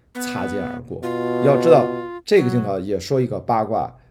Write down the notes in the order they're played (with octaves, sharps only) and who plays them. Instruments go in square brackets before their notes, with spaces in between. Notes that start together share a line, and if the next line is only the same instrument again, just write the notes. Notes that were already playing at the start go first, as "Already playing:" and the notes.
[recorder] B3
[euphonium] B2 [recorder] F4
[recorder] F#3